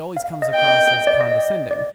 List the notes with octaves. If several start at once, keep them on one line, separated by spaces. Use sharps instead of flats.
F5
D#5
G5
D#5
D#5
D5
D#5
D5